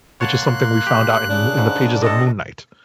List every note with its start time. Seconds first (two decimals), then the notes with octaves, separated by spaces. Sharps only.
0.21 A#3 C#5 F#5 A5 C6 F#6
0.87 G4
1.29 C#3 D4
1.57 G#2
2.02 C3 A4 D#5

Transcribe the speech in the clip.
which is something we found out in in the pages of Moon Knight.